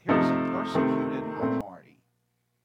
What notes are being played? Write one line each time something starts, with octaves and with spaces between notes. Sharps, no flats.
C3 F3 A3 D#4 A4
C3 D#3 A3 C4
A#2 A3 C4